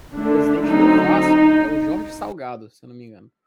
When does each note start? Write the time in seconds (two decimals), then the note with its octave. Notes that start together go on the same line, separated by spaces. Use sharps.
0.13 D3 A3 D4
0.62 D3 F#3 A3 C4 D#4